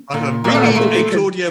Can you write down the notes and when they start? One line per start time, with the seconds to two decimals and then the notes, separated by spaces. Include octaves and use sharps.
0.14 A#2
0.44 A#2 A#3
0.55 A3
0.64 A#3
0.75 A#2 A3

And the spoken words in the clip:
I said, we I need a you could- Claudio